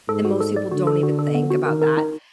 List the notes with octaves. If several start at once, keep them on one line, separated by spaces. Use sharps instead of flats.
G#2 A4
F#4
A4
D5
D3 F#4
A4
F#4
A4
B3
F#4
D#3 A#4
A#4
D#4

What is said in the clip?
and most people don't even think about that.